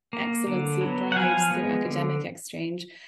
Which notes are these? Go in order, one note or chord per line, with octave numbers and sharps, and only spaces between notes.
A#3
D3
F#3 B3
F#5
F3 F5 G#5
G#3 B3
D3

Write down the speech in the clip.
excellency thrives through academic exchange.